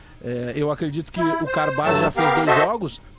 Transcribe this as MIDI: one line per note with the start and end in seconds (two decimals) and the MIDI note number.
1.17 1.41 64
1.46 1.80 72
1.84 2.07 43
1.84 2.07 54
1.84 2.07 57
1.84 2.07 81
1.84 2.07 88
2.17 2.44 59
2.17 2.44 67
2.17 2.44 70
2.17 2.44 77
2.47 2.63 66
2.47 2.63 69
2.47 2.63 72
2.47 2.63 75
2.47 2.63 76
2.47 2.63 81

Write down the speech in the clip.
é, eu acredito que o Carbage já fez dois jogos,